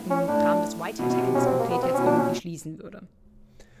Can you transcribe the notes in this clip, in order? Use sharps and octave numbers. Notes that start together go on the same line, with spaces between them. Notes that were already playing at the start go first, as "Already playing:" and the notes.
Already playing: A2
C#4
A2 D4
B2
B2
C3
B2 C#4
C4
A#3
B3
C4
C#4
B2
A#2 D4
C#4